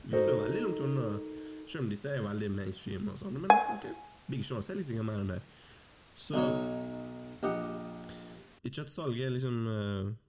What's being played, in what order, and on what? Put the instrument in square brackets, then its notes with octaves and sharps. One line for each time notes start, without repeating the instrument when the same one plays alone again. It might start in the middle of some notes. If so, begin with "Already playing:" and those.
[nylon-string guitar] D#4 F#4 A4 A#4 C5 D#5
[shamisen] G#5
[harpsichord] B1 D#4 F#4 C#5
A#1 G4 D#5 F#5